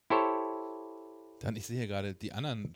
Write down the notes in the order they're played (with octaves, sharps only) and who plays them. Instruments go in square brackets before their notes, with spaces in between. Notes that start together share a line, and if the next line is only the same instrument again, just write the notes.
[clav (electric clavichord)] E4 G4 A4 C5 C#5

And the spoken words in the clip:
Dann, ich sehe gerade die anderen